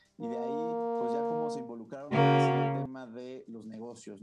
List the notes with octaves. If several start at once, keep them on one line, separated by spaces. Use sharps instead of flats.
A#3
C#3 A#3 F#4